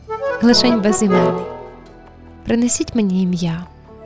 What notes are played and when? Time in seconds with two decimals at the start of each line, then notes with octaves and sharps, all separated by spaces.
0.09 A4
0.21 C#5
0.29 B4
0.49 B2 F#3 A3 B4
0.69 E4
0.89 F#4
1.09 B2 F#3 A3 G#4